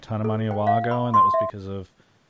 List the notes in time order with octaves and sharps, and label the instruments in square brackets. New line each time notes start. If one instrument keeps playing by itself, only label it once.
[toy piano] A4
G5
F5
B5
C6
E5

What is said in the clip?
ton of money a while ago, and that was because of